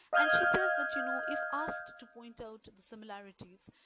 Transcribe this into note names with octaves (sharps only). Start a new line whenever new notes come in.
D#5 F5 D#6 F6 G6 G#6